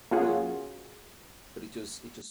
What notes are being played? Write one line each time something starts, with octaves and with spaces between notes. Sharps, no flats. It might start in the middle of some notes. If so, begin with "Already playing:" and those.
A#3 C#4 F4 F#4 G#4